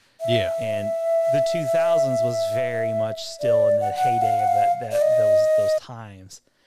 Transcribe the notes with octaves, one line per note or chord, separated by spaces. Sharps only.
E5
D5
F#5
F#5
F5
F#5
F5
D5
D#5